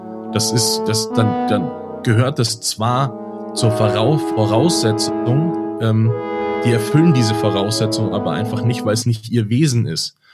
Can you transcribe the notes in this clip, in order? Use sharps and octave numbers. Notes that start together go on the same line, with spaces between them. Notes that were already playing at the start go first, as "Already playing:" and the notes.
Already playing: A2 F#3
A3
F#2 D#3 A3 B3
A2 G#3
D#4 F#4
E4 G#4
A2 G#3
A2 E3 G#3 G#4 B4
E4 G#4
G#2 D#3 A3 C#4 E4
B3
B3